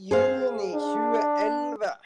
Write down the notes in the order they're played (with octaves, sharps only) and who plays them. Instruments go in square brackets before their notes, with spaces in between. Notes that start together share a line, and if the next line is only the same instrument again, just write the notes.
[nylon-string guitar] G#4 C5 F5
[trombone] D4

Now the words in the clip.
juni 2011,